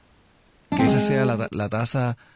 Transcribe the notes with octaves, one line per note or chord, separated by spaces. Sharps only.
D4
C4
G#3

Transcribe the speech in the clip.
Que esa sea la, la tasa